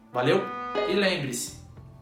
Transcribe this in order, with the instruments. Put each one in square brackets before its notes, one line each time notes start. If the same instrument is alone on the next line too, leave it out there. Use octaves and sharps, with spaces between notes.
[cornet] B3
[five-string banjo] G#4 D#5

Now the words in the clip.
Valeu? E lembre-se,